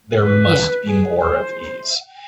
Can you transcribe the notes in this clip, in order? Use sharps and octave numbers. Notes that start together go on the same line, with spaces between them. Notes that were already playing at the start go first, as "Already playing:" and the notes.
B4
G#4
C5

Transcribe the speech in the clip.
There must be more of these.